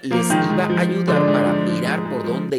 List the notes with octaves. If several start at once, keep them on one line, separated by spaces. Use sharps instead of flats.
F3 A#3
G#2 D#3 D#4
G#2
F3
F3
G#2 D3 D4
G#2
F3
F3
G#2
G#2
F3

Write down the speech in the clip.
les iba a ayudar para mirar por dónde